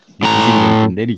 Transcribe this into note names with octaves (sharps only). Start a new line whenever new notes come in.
A2 A#5